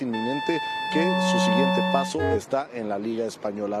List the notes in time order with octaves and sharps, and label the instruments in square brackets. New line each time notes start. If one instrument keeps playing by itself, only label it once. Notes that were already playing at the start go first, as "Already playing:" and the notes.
[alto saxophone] A5
[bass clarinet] F#3
[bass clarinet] F#2 [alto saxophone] G#4